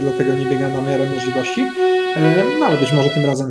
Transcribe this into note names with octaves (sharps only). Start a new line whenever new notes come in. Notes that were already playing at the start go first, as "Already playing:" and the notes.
Already playing: F#4
F#4
F#4
B4
E5